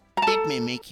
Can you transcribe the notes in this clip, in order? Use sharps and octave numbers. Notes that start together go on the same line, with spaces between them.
A4 A5 A#5